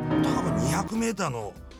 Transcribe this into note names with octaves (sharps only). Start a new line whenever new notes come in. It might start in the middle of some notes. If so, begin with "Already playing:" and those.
Already playing: B2 D#3 D#4
A1 D#4
E1 D#4
E2 E3 E4
D#4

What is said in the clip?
多分 200m の